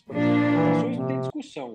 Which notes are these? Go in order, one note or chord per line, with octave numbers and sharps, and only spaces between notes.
A#2 F3 A#3 D4
E3
C3